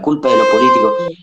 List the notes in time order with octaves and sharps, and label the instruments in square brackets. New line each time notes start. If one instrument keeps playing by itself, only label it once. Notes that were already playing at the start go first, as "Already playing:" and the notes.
[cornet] C5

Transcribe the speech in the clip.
culpa de los políticos,